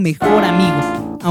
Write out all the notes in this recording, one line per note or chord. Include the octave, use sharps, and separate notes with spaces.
A1 E2 D4 F4 G#4 E5 F#5